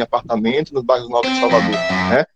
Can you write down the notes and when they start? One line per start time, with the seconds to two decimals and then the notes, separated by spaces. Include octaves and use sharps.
1.24 C4
1.51 F2
1.74 E5
1.89 F#2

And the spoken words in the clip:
apartamento nos bairros nobres de Salvador, né?